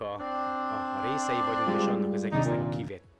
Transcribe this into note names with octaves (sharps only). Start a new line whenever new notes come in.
C4 D4
G3 G#3 F4
D#2 C3 D4 D#4
A#2